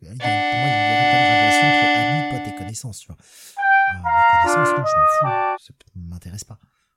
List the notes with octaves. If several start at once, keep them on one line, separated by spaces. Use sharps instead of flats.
D4 F#5
G5
F5 A#5
D4 F4
D#5
F#4 D5 G5 A5 D6